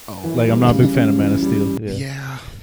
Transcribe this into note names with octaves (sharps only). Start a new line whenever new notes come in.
E3
G3
C#3
C#4
E3
G3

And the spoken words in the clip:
Oh, Like I'm not a big fan of Man of Steel. Yeah, Yeah,